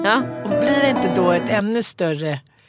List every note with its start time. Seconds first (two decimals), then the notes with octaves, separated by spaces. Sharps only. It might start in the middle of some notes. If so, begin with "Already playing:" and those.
Already playing: E4
0.20 B2
0.50 B2 D4
0.66 C#4
0.80 B2
0.96 B3
1.11 B2
1.40 A#2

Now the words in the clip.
Ja. Och blir det inte då ett ännu större